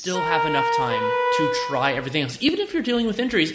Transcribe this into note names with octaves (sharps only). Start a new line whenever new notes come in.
A#4
B4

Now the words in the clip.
still have enough time to try everything else, even if you're dealing with injuries.